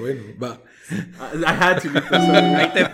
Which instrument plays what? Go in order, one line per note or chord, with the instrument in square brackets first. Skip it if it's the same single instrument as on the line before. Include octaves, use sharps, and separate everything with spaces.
[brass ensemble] F3 D4 E4 [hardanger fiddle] F#5